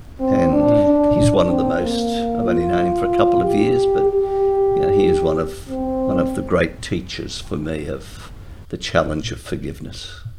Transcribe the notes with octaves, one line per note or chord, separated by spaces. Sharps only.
C4
D4
D4
D4
C4
A#3
F4
G4
G4
C4